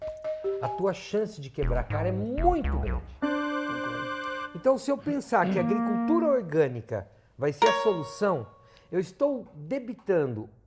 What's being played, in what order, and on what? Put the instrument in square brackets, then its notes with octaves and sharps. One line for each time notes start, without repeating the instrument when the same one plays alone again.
[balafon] D#5
D#5
G4
G#5
[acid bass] E1
G#2
F1
C#2
B1
[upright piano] D4 [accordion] C5 D6 F#6
[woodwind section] A#3
[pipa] A#4 C#5